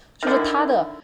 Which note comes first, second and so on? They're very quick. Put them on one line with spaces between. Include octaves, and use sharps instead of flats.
D#3 D3 E4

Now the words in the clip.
就是它的